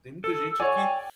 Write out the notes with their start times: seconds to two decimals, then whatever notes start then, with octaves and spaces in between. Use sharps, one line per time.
0.24 A4 E6
0.60 C#5 D5 F#5 G#5
0.76 G5